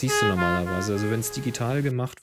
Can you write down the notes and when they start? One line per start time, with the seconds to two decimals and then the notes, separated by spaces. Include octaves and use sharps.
0.08 G#4
0.37 F4
0.66 F4
0.94 G#4
1.23 G#4